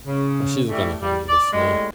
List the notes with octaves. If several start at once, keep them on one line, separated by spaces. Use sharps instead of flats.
C#3
E3 G3 A3
G3
D5
A2 G3 G#3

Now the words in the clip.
まあ、静かな感じですね。